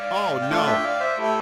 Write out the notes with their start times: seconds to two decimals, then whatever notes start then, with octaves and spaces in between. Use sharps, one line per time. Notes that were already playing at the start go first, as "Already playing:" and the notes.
Already playing: D5 F5
0.42 G5
0.50 A3 D4 F4 D5 F5
0.67 E5 G5
0.84 D5 F5
1.00 C5 E5
1.17 A3 E4 G4
1.23 G5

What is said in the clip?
Oh no.